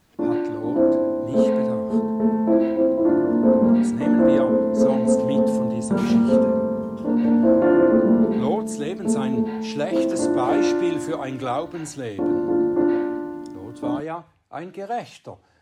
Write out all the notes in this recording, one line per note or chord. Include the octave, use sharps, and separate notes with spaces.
D4 F4
D4
C4 E4
A3 C4
A3
A3
C4 E4
C4 E4
E4
D4 F4
A#3 D4
A3 C4
G3 A#3
A#3 D4
C4 E4
A3 C4
A3 C4
A3 C4
A3 C4
G3 A#3
G3 A#3
A3 C4
A#3 D4
A#3 D4
C4 E4
D4 F4
C4 E4
A3 C4
G3 A#3
A3
A3
A3
C4 E4
D4 F4
D4 F4
D4 F4
D4 F4
D4 F4
D4